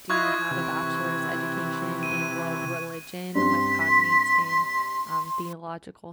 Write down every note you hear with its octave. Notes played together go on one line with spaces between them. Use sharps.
E4 F4 D#5 C#6 F#6 G#6
C3 E3
D#7
G2 C4 C6 B6